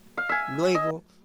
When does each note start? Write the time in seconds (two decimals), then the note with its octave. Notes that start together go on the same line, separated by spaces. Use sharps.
0.17 F5
0.29 E5 G#5
0.75 D#5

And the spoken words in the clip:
Luego